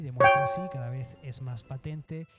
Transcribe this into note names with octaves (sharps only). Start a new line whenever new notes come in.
C#5 G5